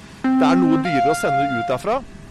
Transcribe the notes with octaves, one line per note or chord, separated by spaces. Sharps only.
C4
F5